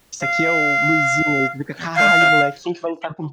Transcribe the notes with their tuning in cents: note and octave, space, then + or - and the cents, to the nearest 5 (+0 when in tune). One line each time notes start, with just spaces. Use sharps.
F5 -15
F5 +5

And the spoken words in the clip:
esse aqui é o Luizinho, e você fica, caralho, moleque, quem que vai lutar com